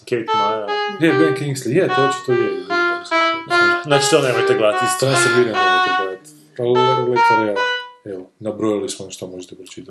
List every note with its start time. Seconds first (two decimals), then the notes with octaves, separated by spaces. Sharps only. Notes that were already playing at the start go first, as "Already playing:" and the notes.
0.28 A4
0.68 G#4
1.09 G4
1.89 F#4
2.30 G4
2.70 F4
3.11 E4
3.51 F4
3.91 G#4
4.33 G4
4.72 F#4
5.13 F4
5.54 F#4
6.75 A4
7.16 A#4
7.57 B4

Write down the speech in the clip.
Kate Mara. Je, Ben Kingsley, je, to očito je. Woody Harrelson, to mislim. Znači to nemojte gledati isto. Transsibirian nemojte gledati. Ali Le- Lekarea, evo, nabrojali smo što možete pročitati.